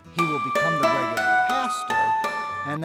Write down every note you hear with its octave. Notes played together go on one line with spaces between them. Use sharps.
D6
D5
E4
F#5
D#6
A5
D5